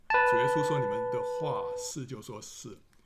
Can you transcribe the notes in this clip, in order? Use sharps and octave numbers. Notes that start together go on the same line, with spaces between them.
B4 A5